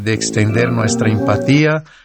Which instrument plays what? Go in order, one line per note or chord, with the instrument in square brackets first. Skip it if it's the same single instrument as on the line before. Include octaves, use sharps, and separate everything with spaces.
[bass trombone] A1
[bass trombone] F2 [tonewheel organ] F4 D5 E5
[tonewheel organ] B2 F#3 G4 [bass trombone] A#3
[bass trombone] C#4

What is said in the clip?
de extender nuestra empatía